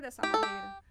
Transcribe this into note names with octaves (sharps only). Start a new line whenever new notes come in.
G4
A4
G4